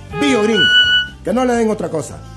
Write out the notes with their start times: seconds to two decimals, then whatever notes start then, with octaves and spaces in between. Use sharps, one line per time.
0.13 G#4
0.55 F#6